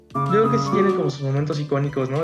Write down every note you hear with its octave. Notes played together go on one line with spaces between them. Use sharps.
C#3 D6
E6
C#3 D#6
C#6
F#3 D6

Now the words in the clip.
yo creo que sí tiene como sus momentos icónicos, ¿no?